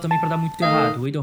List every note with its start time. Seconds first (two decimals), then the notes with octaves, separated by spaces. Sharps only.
0.11 A5
0.62 D#3 A3 D#5 F5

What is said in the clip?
também para dar muito errado. O Aiden